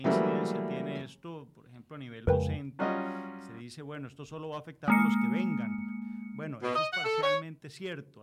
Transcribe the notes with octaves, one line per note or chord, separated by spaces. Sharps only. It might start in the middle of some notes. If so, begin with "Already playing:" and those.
E3 F#3 G3 A3 A#3
F2 C#3 G#3 A#4 B4 G5
F#3 G3 C#4 F4 D#5
G#3 A#3 C#7
B2
D#5
F#5
A4
C#5